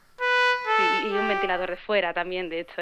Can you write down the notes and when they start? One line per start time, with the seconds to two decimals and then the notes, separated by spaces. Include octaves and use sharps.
0.21 B4
0.67 A4
1.12 G4